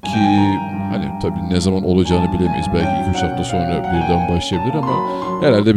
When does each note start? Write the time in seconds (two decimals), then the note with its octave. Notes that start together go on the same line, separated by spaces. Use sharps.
0.03 G2 G#5
0.13 G5
0.21 D#3 G#5
0.38 D#3 A#5
0.55 G2
0.73 G2
0.90 G2
1.07 G2
1.24 G2
1.42 G2
1.59 G2
1.76 F#3
1.94 D#3
2.05 G#5
2.11 G2 A5
2.28 G2
2.45 G2 G#5
2.62 G2
2.80 C#4 G5
2.97 F#3
3.14 C#4 F#5
3.31 B2
3.49 C#4 F5
3.67 F#3
3.84 B2 F#5
3.94 G#5
4.01 A#3 G5
4.18 C#4 G#5
4.36 C#4
4.53 B2 A5
4.70 A#3
4.83 C6
4.87 F#3 B5
5.05 C#4
5.22 F#3 C6
5.39 F#3